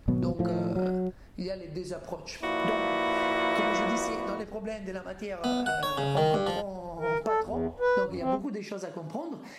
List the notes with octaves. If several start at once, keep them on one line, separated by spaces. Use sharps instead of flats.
G#1 B2 F#3 B3
A2 F3
F#3
F3 A#3 E4 F#4 B4 D5
B3
F#5
C#5
C#3
D#3
G2
F3
A#4
A4
E2
B4
F#2
C4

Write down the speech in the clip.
Donc, euh, il y a les deux approches. Donc, comme je disais, dans les problèmes de la matière, euh, on ne comprend pas trop. Donc, il y a beaucoup de choses à comprendre.